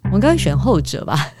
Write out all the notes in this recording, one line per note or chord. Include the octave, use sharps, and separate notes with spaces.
C2 C3 G3